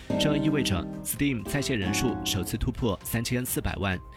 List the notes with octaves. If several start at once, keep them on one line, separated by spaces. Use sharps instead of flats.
D#3 G3 C4 D4 D#4
E4 G4
F2 G#2 C#4 F#4